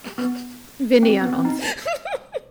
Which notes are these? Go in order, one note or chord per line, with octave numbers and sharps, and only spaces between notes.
B3
C4
B3
C4
D#4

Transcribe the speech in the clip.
Wir nähern uns.